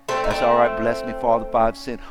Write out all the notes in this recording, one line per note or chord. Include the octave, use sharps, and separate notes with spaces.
A3 C4
D#4
A3 C4